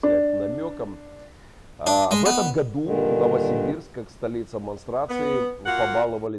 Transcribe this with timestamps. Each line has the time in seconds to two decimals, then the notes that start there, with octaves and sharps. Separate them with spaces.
0.03 D4
1.87 D4
2.11 G#3
2.26 B3
2.83 G2 A#2 D3 D#3
5.09 B3
5.66 A#3 F4 F#4 F#5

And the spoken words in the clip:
сказать, намеком. В этом году Новосибирск, как столица монстрации, побаловали